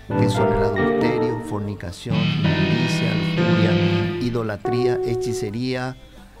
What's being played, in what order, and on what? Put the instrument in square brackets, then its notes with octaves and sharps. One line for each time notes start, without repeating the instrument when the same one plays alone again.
[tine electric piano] G#1 A#2 G3 D4 B4 A5
G4 A#4 E5 F5
D3 A#3 G4 A#6
D#4 A4
[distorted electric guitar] A#2 D#5 [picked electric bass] D#3 F#3 C#4
[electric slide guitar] E3 G3 D#4 [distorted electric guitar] F#4 F5
[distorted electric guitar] G#2 D3 [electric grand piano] F3
[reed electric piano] F#4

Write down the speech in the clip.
que son el adulterio, fornicación, inmundicia, lujuria, idolatría, hechicería,